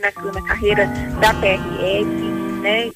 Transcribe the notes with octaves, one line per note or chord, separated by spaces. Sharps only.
F3 D6
F#1 D2 B3 G#4 G#5 F#6
E2 F3 C#4 G4
B2 G3 E4